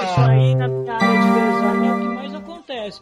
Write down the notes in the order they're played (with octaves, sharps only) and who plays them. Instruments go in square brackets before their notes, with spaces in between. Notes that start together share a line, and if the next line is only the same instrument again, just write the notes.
[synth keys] C3
[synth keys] G3 D6 B6 [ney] A#3